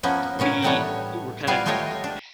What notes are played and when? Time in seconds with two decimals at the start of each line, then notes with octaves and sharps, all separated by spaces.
0.03 F3 A#3 B3 C#4
0.39 A#2 B3 C#4 A#4
0.62 A2 E3 G3 B3 D4 C#5
1.47 G3 B3 F4 D5 F5 G#5
1.66 G#3 A3 F4 G4 C#5 D#5
2.04 D4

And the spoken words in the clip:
we were kind of